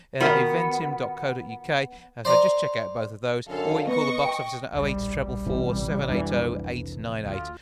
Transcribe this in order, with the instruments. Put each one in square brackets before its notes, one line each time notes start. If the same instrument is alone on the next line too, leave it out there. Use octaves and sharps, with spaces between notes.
[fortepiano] D#3 A#4 F6 [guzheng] B3 [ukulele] F4 F#4 B5
[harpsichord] C5 D5 A#5
[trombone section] F#2 D3 [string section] A4 F5
[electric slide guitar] B3 [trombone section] B4 [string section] D#5 C#6
[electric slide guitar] G5
[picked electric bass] D1 A#1 [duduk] G3
[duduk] G3
[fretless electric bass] A1 C3 E3
[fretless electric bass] F1 E3 [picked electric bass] C2 F2 D4
[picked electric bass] D2 [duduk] F4